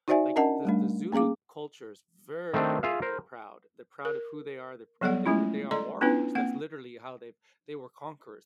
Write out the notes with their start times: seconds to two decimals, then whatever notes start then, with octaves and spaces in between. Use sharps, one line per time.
0.08 D#4 F#4 C5 D5 E5 G#5
0.36 C#4 D4 A#4 D#5 F#5 A5
0.65 G3 A3 D4
1.12 A#3 C#4 G#4 F5 D6
2.54 D#3 A3 C4 D4
2.83 F4 G#4 E5 F5
3.02 A#4 C5
4.05 A#4
5.01 F#3 G3 B3 A4 D5 F#5
5.26 G#3 A3 C#4 E4 F4
5.71 A4 D5 D#5 A#5 C6
6.01 B3 C#4 D4 E4 F4 B4
6.35 A#3 C4 F#5